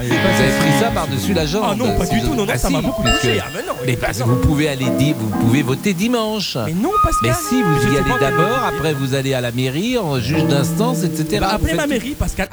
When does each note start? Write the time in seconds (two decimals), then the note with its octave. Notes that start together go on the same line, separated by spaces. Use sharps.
0.12 G#3 C#4
1.23 B3 D4
1.85 D3 G4 A4 F5
2.10 F5 G5 G#5
2.84 E5 C6
3.05 A4 D5 F5 G5 E6 A6 F7
3.78 B4
4.28 F3 C4 A#4 B4 C#6
4.83 F#3 C4 E4 A#4 D5 E5
5.31 D3 F#3 A3 B3 C4 E4
6.92 D#6
7.46 G#4
10.33 E3 D#4 E4 A#4 D5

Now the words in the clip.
Il est vous pas avez pris civique, ça par-dessus la jambe. Ah non, pas si du tout. Non, non, Ah ça si, m'a beaucoup puisque- touché. Ah, mais non. Mais écoutez, parce que non. vous pouvez aller dire, vous pouvez voter dimanche. Mais non, Pascal. Mais si, vous Mais y allez d'abord, après vous allez à la mairie, en juge d'instance, etc. Eh ben, Vous appelez ma mairie, Pascal.